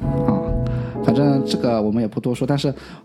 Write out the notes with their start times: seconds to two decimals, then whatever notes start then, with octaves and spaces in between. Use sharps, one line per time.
0.01 A2 C#3 E3 B3 E4 B4
0.48 B2
0.94 A2 E3 B3 D4 G#4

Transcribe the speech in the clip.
啊，反正这个我们也不多说，但是